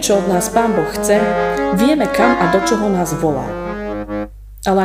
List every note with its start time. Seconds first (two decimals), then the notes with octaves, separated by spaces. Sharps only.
0.10 F3
0.31 A3
0.52 A3
0.73 G#3
0.94 G#3
1.15 F3
1.35 G#3
1.57 C#4
1.77 C#4
1.98 C#4
2.19 F4
2.40 E4
2.61 E4
2.81 C4
3.02 E3
3.23 G#2
3.45 F3
3.65 G#3
3.86 G#2
4.06 G#2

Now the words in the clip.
čo od nás Pán Boh chce, vieme kam a do čoho nás volá. Ale